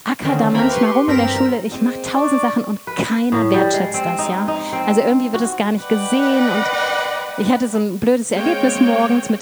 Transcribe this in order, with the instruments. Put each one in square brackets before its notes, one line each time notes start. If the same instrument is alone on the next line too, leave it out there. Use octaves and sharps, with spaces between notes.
[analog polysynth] D3 D#3 C4 C#4
D#2 A3 A#3 C4 A#4 B5
G4 B4 C6 C#6
G2 C4 A#4 A#5 B6 E7
[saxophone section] A#2 G#3 C4
[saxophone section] D4 [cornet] D5 [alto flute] C#6
[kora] B4
A2
G3
G#3
C4
D#4
D#4
C4
F#4
[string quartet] B4 D5 D#5 F#5 G5 B5
[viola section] G#3 A#3 C4 C#5 G5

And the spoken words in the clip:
acker da manchmal rum in der Schule, ich mache tausend Sachen und keiner wertschätzt das, ja. Also irgendwie wird es gar nicht gesehen und ich hatte so ein blödes Erlebnis morgens mit